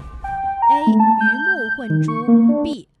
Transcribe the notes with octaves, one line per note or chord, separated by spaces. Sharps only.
G5
A#5
A3
A5
G6
D#3
C#6
A#3
D4